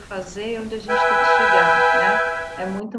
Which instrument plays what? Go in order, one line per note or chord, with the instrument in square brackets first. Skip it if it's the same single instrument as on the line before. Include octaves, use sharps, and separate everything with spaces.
[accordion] B4 E5 G5 G#5